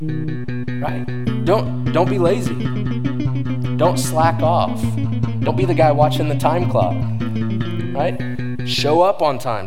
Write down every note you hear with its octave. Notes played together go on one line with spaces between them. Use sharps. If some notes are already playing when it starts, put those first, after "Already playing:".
Already playing: D#3
B2
B2
B2
B2
B2
B2
B2 A3
B2
B2
B2 A#3
B2 C4
B2 A#3
B2 A#3
A3
B2
G#3
B2
A#3
B2 C#4
D4
B2
C#4
B2 C4
B2 B3
B2
C4
B2
C4
A2 C#4
C#4
A2
A2
B3
A2 A#3
C#4
A2
B3
A2 A#3
B2 C4
C#4
B2
D4
B2 C#4
B2 C4
D4
B2
C#4
B2 C4
A2 C4
A2 C#4
C4
A2
A2 B3
A3
A2
G3
A2 F3
B2
B2
B2
B2
B2
B2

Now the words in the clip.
right? Don't, don't be lazy. Don't slack off. Don't be the guy watching the time clock, right? Show up on time.